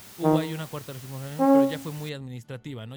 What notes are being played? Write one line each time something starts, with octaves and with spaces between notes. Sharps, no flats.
D#3
C#4